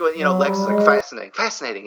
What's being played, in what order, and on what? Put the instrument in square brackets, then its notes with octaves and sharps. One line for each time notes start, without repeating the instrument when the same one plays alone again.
[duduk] F#3
G3
G#3